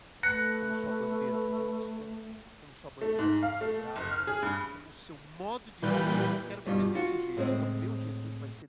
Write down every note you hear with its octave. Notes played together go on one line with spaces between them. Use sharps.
A3 B4 F#6 A#6 C#7
A3
G#2
F5
A3
F#1
F6
G#4
G2
A#2 E3 G3 B4 G6
G2 B2 G3 F4
F4 F#4
A2 G#3 C4